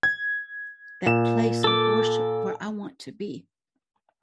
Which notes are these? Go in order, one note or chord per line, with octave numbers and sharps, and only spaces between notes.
G#6
A#2 E7
A4 D6